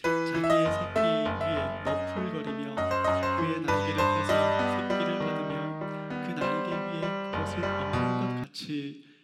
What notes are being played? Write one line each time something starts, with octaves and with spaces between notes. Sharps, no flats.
E3 B4
E3
E5
D#5
F#1
A3 E5
F#1
E5
F#1
F#2 D#5
A3
A3
F#2 D#5
C5
F#2 D#5
C5
E3
G2 B4
G2 C5
G3 D#5
B3
G3
D#3
D#3
G3
B3
G3 C5
G3
G3
F#1
G3
B2